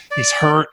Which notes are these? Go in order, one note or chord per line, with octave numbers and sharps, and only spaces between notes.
D5